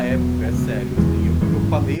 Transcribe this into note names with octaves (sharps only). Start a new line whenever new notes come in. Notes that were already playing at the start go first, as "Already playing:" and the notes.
Already playing: F#3 B3
E1 E2 B2
C#2 B2
E1 E2 B2 E3 G#3
G#1 F#2 C#3 E3 G#3